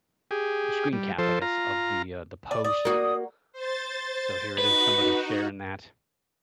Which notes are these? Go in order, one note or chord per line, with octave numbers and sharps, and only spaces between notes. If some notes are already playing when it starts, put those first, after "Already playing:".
G4 G#4
G3
F3 A4 C5
F4 A#5
D5
D5 D#6
A#3 F#4
C5 A6
D#4 F#4 B4